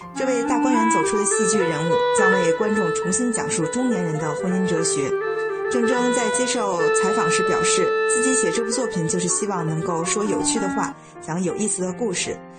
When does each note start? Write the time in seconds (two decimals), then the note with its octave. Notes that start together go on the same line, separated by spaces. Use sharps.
0.15 C#4
0.44 D4
0.74 E4
1.02 G4
1.31 A4
1.60 B4
1.89 B4
2.18 A4
2.32 B4
2.47 B4
2.61 A4
2.75 A4
3.04 A4
3.34 A4
3.62 B4
3.90 A4
4.12 A4
4.20 B4
4.39 G4
4.49 A4
4.78 G4
5.11 G4
5.21 A4
5.35 A4
5.49 G4
5.64 A4
5.74 G4
5.83 A4
5.93 B4
6.80 A4
8.45 A4
8.53 G4
8.71 B4
8.82 A4
9.11 A4
9.29 F#4
9.39 G4
9.58 A4
9.68 G4
9.82 G4
9.88 F#4
10.07 F#4
10.26 D4
10.55 C#4